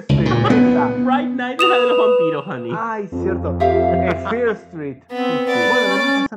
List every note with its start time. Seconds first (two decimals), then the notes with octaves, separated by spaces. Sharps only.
0.09 C#2
0.26 A#2
0.50 B3
1.59 B4 D#6 E7 F7
3.12 F2
3.60 G4 E5 F5
5.11 B3 C4
5.49 B4 D5
5.84 C#4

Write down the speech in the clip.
Street, esa. Friday Night es la de los vampiros, honey. Ay, cierto. Eh, Fear Street. sí. Bueno, también pasa